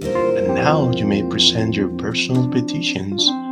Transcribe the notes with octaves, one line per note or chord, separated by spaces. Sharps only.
E2 A#2 A#4 C5